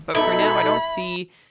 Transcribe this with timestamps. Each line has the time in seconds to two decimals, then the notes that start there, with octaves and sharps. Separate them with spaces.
0.15 B2 D#4 E4 A4 B5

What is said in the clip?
But for now, I don't see.